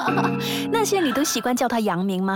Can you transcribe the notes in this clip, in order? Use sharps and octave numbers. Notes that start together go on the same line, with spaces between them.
G2 C#3 G3 A#3 E6 E7
E6